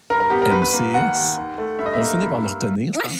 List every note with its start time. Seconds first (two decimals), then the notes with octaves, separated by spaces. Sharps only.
0.10 G2 A#4
0.20 A#4
0.30 B3 G4
0.42 A#4
0.51 G2 B4
0.62 B4
0.73 A#3
0.94 D#2 F#5
1.15 D#2
1.37 D#2
1.58 A3
1.79 G2 E5
1.86 D#5
1.93 E5
2.01 A#3
2.22 G2
2.42 G2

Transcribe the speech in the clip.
MCS, on finit par le retenir,